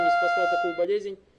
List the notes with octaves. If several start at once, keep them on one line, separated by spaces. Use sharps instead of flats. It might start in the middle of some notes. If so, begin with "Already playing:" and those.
Already playing: F5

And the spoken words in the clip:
не спасла такую болезнь,